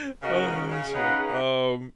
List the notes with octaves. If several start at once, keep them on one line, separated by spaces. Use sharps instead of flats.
C#3 D#4 F#4 A#4 D#5 F#5
B2
C#3
C#3
C#3 D#4 G#4 B4 F#5